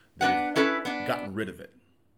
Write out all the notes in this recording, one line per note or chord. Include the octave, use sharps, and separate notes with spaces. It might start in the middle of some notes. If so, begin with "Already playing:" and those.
B3 D4 B4 F#5
C#4 E4 A4 B4
B3 D4